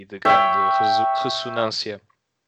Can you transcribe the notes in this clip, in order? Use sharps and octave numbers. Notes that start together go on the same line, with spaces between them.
C#5 E5 G5